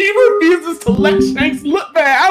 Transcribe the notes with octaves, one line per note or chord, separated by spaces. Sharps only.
G#4
G3
G#3 G4
C4
C4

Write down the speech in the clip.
He refuses to let Shanks look bad.